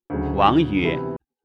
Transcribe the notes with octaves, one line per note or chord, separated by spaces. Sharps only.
D2 C#3 F#3
C3 E3 G3 B3 E4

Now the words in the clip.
王曰